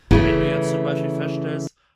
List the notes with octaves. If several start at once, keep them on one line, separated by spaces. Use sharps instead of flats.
C#3 E3 A3 E4